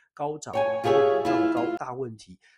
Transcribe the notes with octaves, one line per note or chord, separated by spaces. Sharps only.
C#5 G5 G#5
F4 G4 G#4 C#5 E5
E4 F4 E5
F4